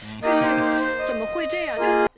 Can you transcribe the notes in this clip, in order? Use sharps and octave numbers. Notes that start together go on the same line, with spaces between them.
A#3 D#4 G4 D#5
C5
C5
C5
D#5
A#3 F4 G#4